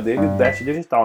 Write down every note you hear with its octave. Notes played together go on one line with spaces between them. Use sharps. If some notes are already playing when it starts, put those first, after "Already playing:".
G2
B6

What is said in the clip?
dele, o Dash digital.